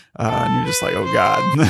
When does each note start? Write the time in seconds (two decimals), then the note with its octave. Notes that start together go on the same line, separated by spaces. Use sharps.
0.27 A4
0.66 B4
1.05 C5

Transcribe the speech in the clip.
Uh, and you're just like, oh God.